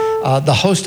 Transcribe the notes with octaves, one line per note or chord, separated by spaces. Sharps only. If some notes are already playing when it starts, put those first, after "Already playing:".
Already playing: A4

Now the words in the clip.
uh, the host